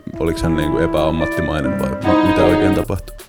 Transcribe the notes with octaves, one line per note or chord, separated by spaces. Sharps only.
E4
E3
D5
G3 C4
G#2 D#4 E4 C5 D#5 F#5
C#3 C#4 F#4 G#4